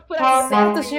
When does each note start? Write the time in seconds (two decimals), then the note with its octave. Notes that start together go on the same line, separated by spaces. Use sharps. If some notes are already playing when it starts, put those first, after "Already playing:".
0.21 C4
0.52 G#3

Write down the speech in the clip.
por aí. era certos por aí.